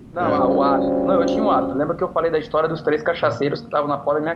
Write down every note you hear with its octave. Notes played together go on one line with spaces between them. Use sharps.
D2 G3 C#4 D4 F4 C5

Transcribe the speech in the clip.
Não, é. o hábito. Não, eu tinha um hábito. Lembra que eu falei da história dos três cachaceiros que estavam na porta da minha